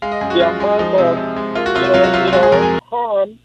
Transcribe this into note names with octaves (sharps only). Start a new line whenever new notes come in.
G#3 F5
D#5
F#2 G#4
F#4
F#2 F4
G#3
F3 D#4
C3
C3
G#3
A#3 F4
F#4
C3 F4
F#4
F#3 F4
F#4
C3 F4
F4
G#3 F#4
G#4
F2 A#4
G#5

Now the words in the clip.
the amount of, you know, you know, harm